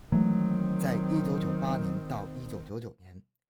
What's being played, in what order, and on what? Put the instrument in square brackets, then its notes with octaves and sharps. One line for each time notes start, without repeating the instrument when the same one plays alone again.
[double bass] D#3 C4 [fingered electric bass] E3 G#3 A3 [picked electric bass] F#3